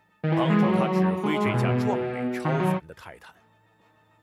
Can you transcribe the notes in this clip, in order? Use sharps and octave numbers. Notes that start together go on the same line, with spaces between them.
D#3
E3
G#3
F#3
G#3
A2
B2
B2
D#3
F#3